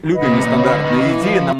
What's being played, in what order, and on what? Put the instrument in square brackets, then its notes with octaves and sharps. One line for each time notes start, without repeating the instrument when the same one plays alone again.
[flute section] B4 D#5 F#5
[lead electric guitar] C#3
C3
A#2
[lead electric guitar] C#3 [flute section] B4 D#5 F#5
[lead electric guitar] D3
D#3
[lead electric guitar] E3 [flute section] B4 D#5 F#5
[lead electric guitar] F3